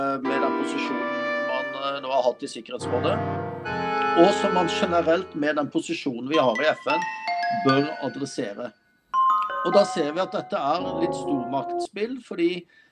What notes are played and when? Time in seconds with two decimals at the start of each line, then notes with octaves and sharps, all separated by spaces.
0.25 B3 D4 E4 F4 G4 A#4 B5
0.86 D5
2.80 G2 C3 D#3 F3
3.65 F2 G#3 A4 G#5 F#6
6.34 C6
6.55 B6
6.90 A5
7.02 A#6
7.28 F5
7.43 G#6
7.69 F#6
9.14 C6
9.30 D#6
9.50 C#5
9.72 F#5
10.79 D#2 C3 C#4 F#4
11.24 F4